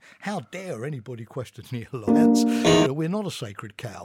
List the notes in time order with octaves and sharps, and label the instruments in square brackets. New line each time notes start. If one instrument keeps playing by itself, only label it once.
[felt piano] A#3 D4
[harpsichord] E2 D#3